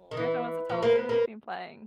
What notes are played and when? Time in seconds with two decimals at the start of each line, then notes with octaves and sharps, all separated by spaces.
0.11 D#3
0.17 E3 B4
0.69 F3
0.83 A#3
0.96 B3
1.09 A#3